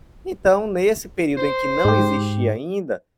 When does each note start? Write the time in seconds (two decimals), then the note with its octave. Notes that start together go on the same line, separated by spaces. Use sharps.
1.38 C5
1.85 G#2 G4